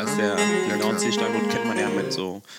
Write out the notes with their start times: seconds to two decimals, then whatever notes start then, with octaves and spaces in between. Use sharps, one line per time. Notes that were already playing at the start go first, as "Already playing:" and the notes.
0.06 G#3
0.38 G#3
0.49 F3
0.54 F#3
0.69 G#3
1.01 G#3
1.17 A#3
1.33 G#3
1.49 A#3
1.64 A#3
1.75 F#3
1.86 D#3
1.97 C3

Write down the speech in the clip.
als der. Die Ja. Nordseesteinbutt kennt man ja mit so